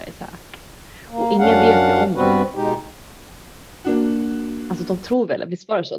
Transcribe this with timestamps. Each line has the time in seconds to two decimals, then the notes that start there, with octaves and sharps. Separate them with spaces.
1.10 A#3
1.39 F#2 C#4 D4 F5 F#5
2.15 G2 G3 B3 C4 F#4 B4
2.55 B2 G#3 D#4 G4
3.84 A#3 D4 F#4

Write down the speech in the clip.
är så här. Och ingen vet ju om att Alltså de tror väl, visst var det så?